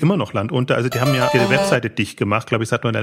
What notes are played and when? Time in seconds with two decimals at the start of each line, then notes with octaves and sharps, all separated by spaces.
0.92 E5
1.06 D5
1.21 A5
1.39 G3
1.57 G3